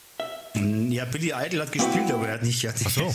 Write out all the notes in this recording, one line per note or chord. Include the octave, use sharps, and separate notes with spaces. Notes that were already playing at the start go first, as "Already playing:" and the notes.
E5
A#3 C4 E4 F#4 B4